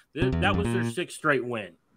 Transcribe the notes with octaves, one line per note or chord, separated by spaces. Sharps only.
C3
E2
G2
F2
A#2